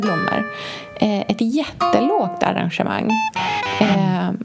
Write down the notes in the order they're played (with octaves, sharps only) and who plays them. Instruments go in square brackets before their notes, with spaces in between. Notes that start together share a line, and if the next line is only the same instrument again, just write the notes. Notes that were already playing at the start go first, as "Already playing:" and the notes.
[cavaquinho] G#4 D5
F4 C#6 D#6
[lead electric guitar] A5
C#2 F#3
G#4 A#4
G4 B4
D3 D#3